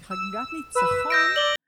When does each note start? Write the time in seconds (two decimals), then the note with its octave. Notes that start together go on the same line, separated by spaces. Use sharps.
0.11 E6
0.75 B4 E6
1.10 D#5 G6 A#6 D7
1.36 D5 F#7 G7